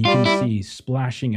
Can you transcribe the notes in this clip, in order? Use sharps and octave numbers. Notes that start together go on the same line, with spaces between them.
G3 F4
G3 E4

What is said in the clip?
you can see splashing